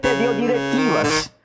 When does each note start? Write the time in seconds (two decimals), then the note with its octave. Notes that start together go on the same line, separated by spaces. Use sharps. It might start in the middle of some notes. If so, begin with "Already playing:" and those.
0.03 C#3
0.42 D3
0.53 C#3
0.78 D#3
1.03 D3
1.10 D#3